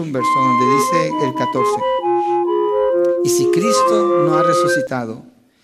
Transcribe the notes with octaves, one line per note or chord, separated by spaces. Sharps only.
D#4 C6
D#4
G#4
C5
D#4 B5
D#4 B5
G#4 C6
G#5
C5 B5
F4 G#5
F4
G#4 B5
C5
F4
F4
G#4
C5 D#6
C6
F4 D6
C5
C5 D#6
F4
G6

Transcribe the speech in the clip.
un verso donde dice el 14. Y si Cristo no ha resucitado,